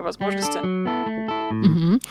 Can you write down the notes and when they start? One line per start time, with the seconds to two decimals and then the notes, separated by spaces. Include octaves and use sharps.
0.21 G3
0.42 D4 A4
0.63 F#3
0.85 B3 E4 A4
1.06 A3
1.28 E4 A4
1.51 A2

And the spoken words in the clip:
возможности. Угу,